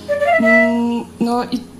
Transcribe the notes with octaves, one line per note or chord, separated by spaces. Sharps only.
D5
D5
F5
E5
E5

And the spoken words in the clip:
yy, no i